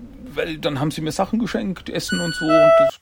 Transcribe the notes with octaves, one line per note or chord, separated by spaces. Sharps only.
F#6
E5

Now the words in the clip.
weil dann haben sie mir Sachen geschenkt, Essen und so, und das